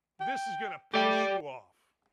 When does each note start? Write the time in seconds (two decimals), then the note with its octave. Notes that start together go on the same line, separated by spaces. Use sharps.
0.20 G5
0.94 A3 G4 D5 G5